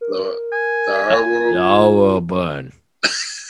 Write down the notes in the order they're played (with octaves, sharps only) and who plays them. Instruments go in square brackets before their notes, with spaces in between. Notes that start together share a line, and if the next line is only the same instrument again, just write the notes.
[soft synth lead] A#4
[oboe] G#5
[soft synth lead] F4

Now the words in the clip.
the, the art world All will burn.